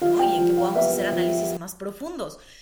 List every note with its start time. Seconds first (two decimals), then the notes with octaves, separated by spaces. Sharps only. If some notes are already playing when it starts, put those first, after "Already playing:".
0.01 F4 F5
0.19 G5
0.38 F3
0.57 F5
0.76 B3 E5
1.12 F3